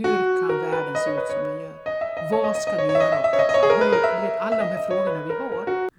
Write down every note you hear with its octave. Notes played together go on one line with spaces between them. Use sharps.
F#4
A#4
B4
D#5
C#5
B4
C#5
D#5
E5
D#5
C#5
D#5
D#5
D#5
C#5
C#5
E5
D#5
E5
E5
C#5
D#5
D#5
C#5
G#4
A#4
B4
A#4
E5
E5
D#5
D#5
C#5
B4
A#4
A#4
F#4